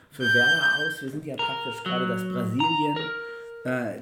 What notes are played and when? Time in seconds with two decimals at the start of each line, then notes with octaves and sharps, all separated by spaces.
0.21 G6
1.39 A#4
1.86 F#3
2.60 A#5
2.96 A#4